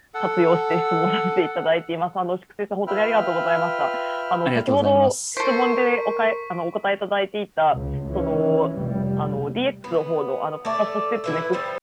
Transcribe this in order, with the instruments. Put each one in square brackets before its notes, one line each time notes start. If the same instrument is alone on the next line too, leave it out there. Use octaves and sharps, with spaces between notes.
[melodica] A4 F#5
[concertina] F4 B4 E5 G5 B5 F6
[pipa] A4 C5 [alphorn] A#4 [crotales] C#6 B6 D7
[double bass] C#2
E3 C#4
F1 G3
[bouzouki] B3
A3 D5
E4 B4 E5
F3 G3